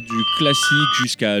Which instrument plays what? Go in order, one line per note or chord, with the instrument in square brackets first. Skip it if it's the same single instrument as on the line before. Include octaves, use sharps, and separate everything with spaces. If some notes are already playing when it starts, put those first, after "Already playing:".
Already playing: [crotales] E7
D6
G7
D6 F#7
D6
F#6
D#6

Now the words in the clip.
du classique jusqu'à